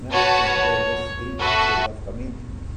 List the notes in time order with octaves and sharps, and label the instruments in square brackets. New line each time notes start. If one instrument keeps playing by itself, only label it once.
[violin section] F#4 B4 F#5 A5 [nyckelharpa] C#5
[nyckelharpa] C#5
[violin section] F#4 A4 E5 [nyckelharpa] B4